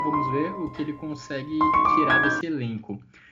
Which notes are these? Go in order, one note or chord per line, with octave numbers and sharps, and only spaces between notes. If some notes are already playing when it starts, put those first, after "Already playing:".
Already playing: B5
C6
C6
C#6
D6
G#6
G6